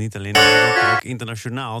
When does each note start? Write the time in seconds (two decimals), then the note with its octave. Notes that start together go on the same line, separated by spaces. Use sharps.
0.35 D4 A4 C5 C#5 F#5 D6 F#6 A#6
0.75 F4 F#4 C#6 G#6 B6